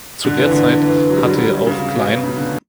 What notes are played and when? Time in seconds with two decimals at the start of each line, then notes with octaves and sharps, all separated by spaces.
0.25 D3
0.38 E3
0.51 D3
0.81 E3
1.09 F#3
1.18 G3
1.26 F#3
1.38 G3
1.67 C#3
1.96 B2
2.24 C#3
2.36 D3